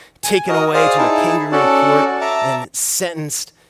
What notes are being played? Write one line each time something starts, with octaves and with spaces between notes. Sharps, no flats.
G#5
F#4 A#4 D#5 A#5 D#6
G#4 C5 D5 F5 D#6 F6
D#4 E4 G#4 A5
C#4 F#4 A4 D5 F#5 A5
E5 A5 A#5 D6